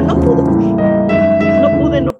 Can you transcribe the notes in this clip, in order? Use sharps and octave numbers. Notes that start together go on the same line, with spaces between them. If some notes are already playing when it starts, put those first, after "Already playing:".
Already playing: E2 C#3 F3 G#3
E2 C#3 F3 G#3
A2 E3 G3 A#3
A2 E3 G3 A#3 D#5
F#2 D#3 G#3 E5
F#2 D#3 G#3 E5
D2 C#3 E3